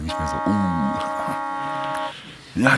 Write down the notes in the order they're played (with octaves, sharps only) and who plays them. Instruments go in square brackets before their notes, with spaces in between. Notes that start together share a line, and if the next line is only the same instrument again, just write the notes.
[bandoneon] C#4 D#4 D#5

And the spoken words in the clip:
denke ich mir so, uh, ja